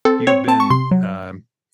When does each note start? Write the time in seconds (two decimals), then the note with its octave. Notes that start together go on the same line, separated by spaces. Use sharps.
0.05 C4 A4
0.27 C4 C#5
0.48 C4 A5
0.60 C#6
0.70 C3 C6
0.91 F#3